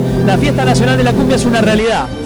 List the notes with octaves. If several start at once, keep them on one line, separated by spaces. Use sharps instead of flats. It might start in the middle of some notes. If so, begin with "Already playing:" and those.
Already playing: C3 F3 G#3 B3
C3 F3 G#3 B3
C3 F3 G#3 B3
C3 F3 G#3 B3
A2 F3 G#3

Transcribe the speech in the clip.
La fiesta nacional de la cumbia es una realidad.